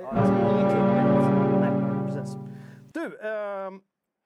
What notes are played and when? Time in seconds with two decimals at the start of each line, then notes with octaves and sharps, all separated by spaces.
0.13 A#2 C#3 G3